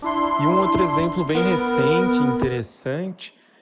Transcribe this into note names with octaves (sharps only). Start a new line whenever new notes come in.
D4 E4 C6
B3 A#4